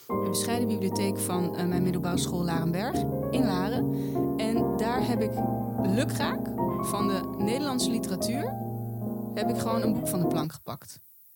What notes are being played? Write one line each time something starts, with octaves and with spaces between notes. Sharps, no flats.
G#2 G3 A#3 C6
G#2 G3 A#3
G#2 G3 A#3 A#5
G#2 G3 A#3 G#5
D#2 C#3 G#3
D#2 C#3 G#3
D#2 C#3 G#3
D#2 C#3 G#3 F5
C5
C#5
C#2 C#3 G3 A#3 D#5
C#2 C#3 G3 A#3
C#2 C#3 G3 A#3 F4
C#2 C#3 G3 A#3 F4
G4
C2 A#2 G#3 G#4
C5
C2 A#2 G#3 G5
C2 A#2 G#3
C2 A#2 G#3
C2 C3 F3 G#3 A#5
C6
C#6
C6
C2 C3 F3 G#3 C#6
C2 C3 F3 G#3 G#5
C2 C3 F3 G#3
A#2 G#3 D#5
F5
G5
A#2 G#3
G#3
A#2
A#2 G#3 F5
C#5
C5
C2 C3 D#3 A#3 D#5
D#5
C3 D#3 A#3 F4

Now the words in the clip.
de bescheiden bibliotheek van eh, mijn middelbare school Larenberg in Laren. En daar heb ik lukraak van de Nederlandse literatuur... heb ik gewoon een boek van de plank gepakt.